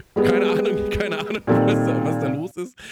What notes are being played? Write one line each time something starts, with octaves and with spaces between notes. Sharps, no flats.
G3 G#3 B3
A#2 D#3 G3 C4 A4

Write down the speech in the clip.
Keine Ahnung, keine Ahnung, was da, was da los ist.